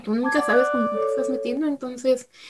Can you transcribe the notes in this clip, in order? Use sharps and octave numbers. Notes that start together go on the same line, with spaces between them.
A5 D6 G#6
D5 F#5
F#6
A4 C#5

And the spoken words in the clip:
Tú nunca sabes con quién te estás metiendo, entonces